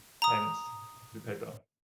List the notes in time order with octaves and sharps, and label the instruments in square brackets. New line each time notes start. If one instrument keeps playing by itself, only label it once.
[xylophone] A#5 D#6